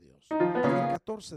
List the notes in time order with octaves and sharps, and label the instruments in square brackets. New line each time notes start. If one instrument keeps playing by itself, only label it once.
[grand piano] D#4
F3 F4
B3
[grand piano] C#3 C#4 [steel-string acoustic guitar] F3 A#3 F4 G#4 B4